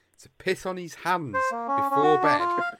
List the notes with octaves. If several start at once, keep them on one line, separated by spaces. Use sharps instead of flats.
C5
A#3
C#4
C#4
F#4
D4
F4
F5